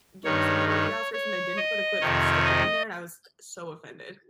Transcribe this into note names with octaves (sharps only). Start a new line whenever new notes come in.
G2 D#3 C#5
C#5
C#5
D#5
F2 C3 D#3 C#5
D#5